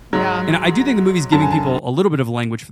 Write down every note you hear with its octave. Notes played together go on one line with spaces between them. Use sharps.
G#2 F#3
F#2 D3 F#3 A5
G#5
A5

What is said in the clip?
Yeah, And I do think the movie's giving people a little bit of language for